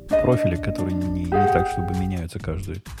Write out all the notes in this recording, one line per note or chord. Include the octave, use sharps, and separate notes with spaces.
D4 D#5
D4
G4 G#4 F#5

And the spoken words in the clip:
профилей, которые не, не так, чтобы меняются каждую